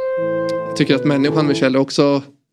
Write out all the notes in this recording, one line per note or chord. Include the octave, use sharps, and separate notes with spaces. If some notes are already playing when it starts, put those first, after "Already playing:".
Already playing: C5
A2 E3
A2 E3
B2 B4
A2 E3 A4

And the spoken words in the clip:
jag tycker att människan Michel är också